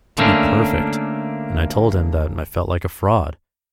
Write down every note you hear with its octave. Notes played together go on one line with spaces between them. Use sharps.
D3 A3 A#3 C#4 D4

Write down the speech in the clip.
to be perfect and I told him that I felt like a fraud.